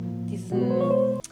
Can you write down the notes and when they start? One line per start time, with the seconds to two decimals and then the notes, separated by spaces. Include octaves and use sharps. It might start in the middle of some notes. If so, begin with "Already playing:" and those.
Already playing: A2 F3 A#3
0.51 B2 G#3 B3 F#4
0.61 B4
0.71 C5
0.81 C#5
0.91 C5